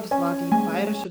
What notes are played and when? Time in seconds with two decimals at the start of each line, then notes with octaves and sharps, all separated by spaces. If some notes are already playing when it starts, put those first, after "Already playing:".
0.11 C#4 G#5
0.51 G#3 G#5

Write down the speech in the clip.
Das war die bayerische